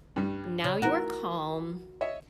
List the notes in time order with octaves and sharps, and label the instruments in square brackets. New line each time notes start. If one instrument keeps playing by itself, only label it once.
[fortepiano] G2 G3
[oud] C#3
[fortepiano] E3 D#4 [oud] F#4 A#4
[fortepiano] C#5 D#5 E5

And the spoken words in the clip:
now you are calm